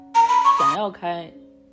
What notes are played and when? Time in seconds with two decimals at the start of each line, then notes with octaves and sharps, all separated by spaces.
0.15 A#5
0.29 B5
0.45 C#6
0.59 D#6